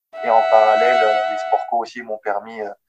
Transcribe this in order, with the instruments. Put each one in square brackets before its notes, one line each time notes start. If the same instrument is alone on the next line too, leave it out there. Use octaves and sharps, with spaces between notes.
[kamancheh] E5 F#5